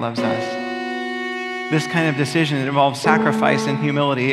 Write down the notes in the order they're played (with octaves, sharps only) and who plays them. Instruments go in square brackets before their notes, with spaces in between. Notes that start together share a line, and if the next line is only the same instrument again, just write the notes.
[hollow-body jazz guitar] B3 F4 C#5 [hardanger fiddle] F#4
[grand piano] A3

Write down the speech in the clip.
loves us. This kind of decision it involves sacrifice and humility.